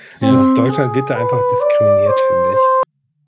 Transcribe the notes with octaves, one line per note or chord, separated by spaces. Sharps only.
C4
G#4
B4
D5
C5
C5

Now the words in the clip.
Ja. Deutschland wird da einfach diskriminiert, finde ich.